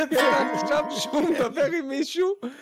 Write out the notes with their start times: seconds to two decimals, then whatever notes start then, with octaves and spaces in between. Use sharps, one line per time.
0.18 B3 D#4 F4 C#5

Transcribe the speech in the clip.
עכשיו שהוא מדבר עם מישהו